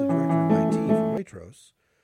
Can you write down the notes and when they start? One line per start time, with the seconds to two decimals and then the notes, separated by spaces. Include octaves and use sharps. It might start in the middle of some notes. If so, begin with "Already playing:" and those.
Already playing: C#4
0.09 E3
0.29 E3
0.50 A3
0.69 A3
0.89 A3